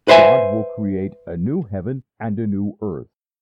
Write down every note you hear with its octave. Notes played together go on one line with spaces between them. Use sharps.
B4 C5 E5 G#5